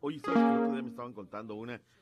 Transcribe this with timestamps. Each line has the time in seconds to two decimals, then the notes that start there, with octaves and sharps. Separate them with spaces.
0.24 G#4
0.28 C#4
0.32 A#4
0.35 A#3